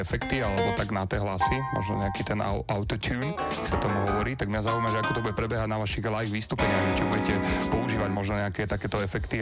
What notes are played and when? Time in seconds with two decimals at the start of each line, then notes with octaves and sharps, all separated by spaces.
0.21 C4
0.57 A#3
1.40 G5 A#5 C6
3.22 G#3
3.37 D3 D#3 C4 F#4
3.57 A#1 E3 A3
3.72 A#1 F2 D3 C#4 A#5
3.87 C#2 A#2 F#4 A4 C5 G#5
4.07 D2 G#4 E5 F#5 G5
4.67 F4
5.03 D#4
6.59 F#3 G#3 B3 C#4 D#4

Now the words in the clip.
efekty, alebo tak na tie hlasy, možno nejaký ten au- autotune, ak sa tomu hovorí, tak mňa zaujíma, že ako to bude prebiehať na vašich live vystúpeniach, že či budete používať možno nejaké takéto efekty,